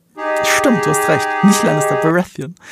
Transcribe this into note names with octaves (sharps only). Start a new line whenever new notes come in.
D#4 G4 G#4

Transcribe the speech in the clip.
Stimmt, du hast recht. Nicht Lannister, Baratheon.